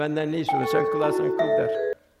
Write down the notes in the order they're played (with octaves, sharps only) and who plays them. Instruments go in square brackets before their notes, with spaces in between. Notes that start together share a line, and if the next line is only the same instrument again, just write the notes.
[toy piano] G5
[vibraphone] A4 C#6
[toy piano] E4 [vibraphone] F#4
[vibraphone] A4 [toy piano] E5
[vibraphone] G#4 B4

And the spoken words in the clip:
Benden ne istiyorsun? Sen kılarsan kıl der.